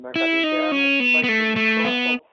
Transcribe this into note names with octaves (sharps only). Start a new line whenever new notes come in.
E4
D#4
C#4
B3
B3
A3
A3
B3